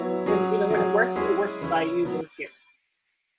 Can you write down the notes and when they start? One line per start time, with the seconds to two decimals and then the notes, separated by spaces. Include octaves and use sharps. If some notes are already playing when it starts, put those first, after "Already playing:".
Already playing: F#3 B3 E4 C#5
0.26 F#3 C#4 G#4
0.70 F#3 C#4 G#4
1.16 G#3 C#4 E4 G#4
1.61 C#3 E3 C#4 E4
2.05 B2 F#3 B3